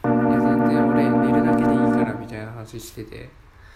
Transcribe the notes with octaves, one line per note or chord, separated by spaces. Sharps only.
B2 A#3 D4